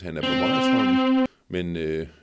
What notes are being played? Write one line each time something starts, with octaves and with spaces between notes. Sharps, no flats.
C4